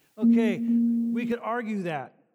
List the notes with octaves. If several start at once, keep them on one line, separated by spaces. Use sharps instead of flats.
A#3
A#3